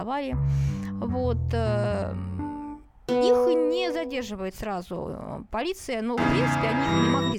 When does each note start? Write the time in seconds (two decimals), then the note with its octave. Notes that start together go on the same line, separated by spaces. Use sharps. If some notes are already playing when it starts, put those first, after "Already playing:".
0.33 C#2
0.67 G2
1.09 F#2
1.23 E1
1.65 A#2
1.90 F#2
2.39 D4
3.09 B3
6.18 E2 G#2 C#3
6.84 G2 E3 A#6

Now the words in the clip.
аварии. Вот, э, их не задерживает сразу э, полиция, но, в принципе, они их не могли